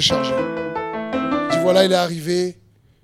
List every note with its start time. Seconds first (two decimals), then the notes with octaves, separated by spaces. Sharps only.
0.10 A3 C4 C5
0.29 C5
0.37 E3 B4
0.57 B4
0.66 E3
0.75 A4
0.93 A3
1.13 C4 C5
1.22 E3
1.31 D4 D5
1.50 C3 E4 E5
1.77 C4